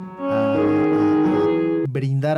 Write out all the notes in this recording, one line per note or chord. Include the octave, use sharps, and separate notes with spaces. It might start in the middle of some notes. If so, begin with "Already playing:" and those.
Already playing: F#3
C#4
D#3 G#4
D#3
F#3
E3 G#4